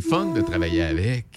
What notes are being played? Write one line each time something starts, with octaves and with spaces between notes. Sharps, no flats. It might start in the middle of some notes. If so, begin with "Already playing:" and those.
E4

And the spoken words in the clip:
fun de travailler avec.